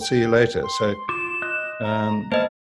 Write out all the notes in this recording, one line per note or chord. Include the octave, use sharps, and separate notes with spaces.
G5
C6
F4 C6 D6 E7
D#5 D#6 F#6
A#5
A#3 B3 C5 D#5 E5 A5 F6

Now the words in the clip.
see you later." So um,